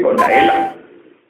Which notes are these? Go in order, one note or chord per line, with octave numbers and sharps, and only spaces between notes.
C6
B5
G5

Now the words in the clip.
kok tidak enak.